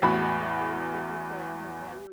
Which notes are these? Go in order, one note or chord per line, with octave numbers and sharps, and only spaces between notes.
A1 E2 F#4 B5